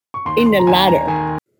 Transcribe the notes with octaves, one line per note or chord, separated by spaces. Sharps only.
C#6
D#2 C6
C6
A#5
D#2 G#5
A#5
D#3 G#5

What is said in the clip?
in a ladder.